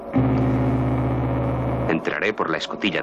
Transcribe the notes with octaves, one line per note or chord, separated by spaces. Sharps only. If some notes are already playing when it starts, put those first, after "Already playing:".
C#2 B2 C4